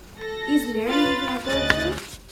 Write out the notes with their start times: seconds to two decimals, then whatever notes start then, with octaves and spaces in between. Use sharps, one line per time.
0.18 A4 A#6
0.88 F4 B4 A6
1.46 D2 C#3 D#5 F#6 A6